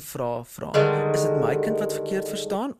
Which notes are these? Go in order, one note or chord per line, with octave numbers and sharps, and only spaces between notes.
D3 D#3 G3 G#3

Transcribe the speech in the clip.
vra vra, is dit my kind wat verkeerd verstaan